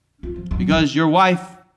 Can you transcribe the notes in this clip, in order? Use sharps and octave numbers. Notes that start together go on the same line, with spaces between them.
F4
F3
E3 F#3
D#3 F#3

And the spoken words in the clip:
because your wife